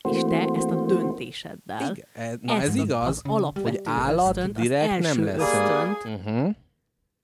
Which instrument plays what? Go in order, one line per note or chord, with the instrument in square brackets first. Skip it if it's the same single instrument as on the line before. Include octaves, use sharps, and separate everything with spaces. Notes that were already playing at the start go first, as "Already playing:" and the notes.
[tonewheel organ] E3 A3 A#3 C4 F#4 C5
[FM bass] G#2
A1
C#3
G3
A1
G#1
[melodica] G3 A#3 D#6 [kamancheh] G#4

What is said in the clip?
És te ezt a döntéseddel, Igen, e- na ezt ez az- igaz, az alapvető hogy állat ösztönt, direkt az első nem lesz ön- ösztönt, Uh-huh.